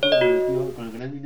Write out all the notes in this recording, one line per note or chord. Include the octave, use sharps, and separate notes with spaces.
C#5
D#5
F#4